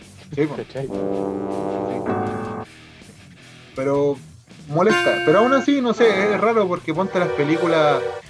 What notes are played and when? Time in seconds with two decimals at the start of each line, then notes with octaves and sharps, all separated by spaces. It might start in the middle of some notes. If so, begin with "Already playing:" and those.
0.87 B1 G2
2.06 D#1 G#1 F#4
4.90 F4 G6 C#7 F7
5.98 F3 A3 B3 D#4 G4 G#4
6.86 F#4 A#4 B4 D5 G5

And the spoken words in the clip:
Sí, po. ¿cachai? pero molesta. Pero aún así, no sé, es raro porque ponte las películas